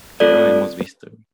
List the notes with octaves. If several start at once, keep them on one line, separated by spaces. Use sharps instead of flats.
A3 C4 F4 A4 D5